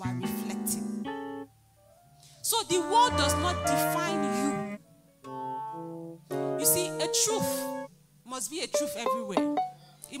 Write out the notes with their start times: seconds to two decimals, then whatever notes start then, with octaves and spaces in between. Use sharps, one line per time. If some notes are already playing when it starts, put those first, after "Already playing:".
0.05 B2
0.23 G#3 A#3 B3 D4 F#4 G4
1.05 C#4 G#4 A4
2.70 D4
3.06 F2 D5
3.64 D#3 F5
4.07 G#3 G4
5.24 C3 A3
5.71 E3
6.31 C#3 A#3 F#4 D#5
6.62 D#3 A#4
7.30 C4 B4 C#5 A5
8.74 D5
9.06 C5
9.37 D4
9.57 F#5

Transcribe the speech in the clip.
are reflecting. So the world does not define you. You see, a truth must be a truth everywhere. It